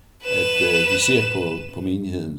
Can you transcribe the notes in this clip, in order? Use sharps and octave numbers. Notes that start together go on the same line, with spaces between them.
B4 E7